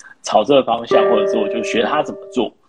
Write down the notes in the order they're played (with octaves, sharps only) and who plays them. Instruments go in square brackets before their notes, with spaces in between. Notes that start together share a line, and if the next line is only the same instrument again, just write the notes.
[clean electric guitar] G4 D5 D#5